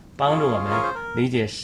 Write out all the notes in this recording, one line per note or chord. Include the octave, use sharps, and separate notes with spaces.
C#4 F4 G#4
A#4
C5
A#4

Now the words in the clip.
帮助我们理解